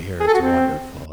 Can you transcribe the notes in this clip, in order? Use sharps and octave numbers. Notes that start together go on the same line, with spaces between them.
G#4
A4
F#4
C4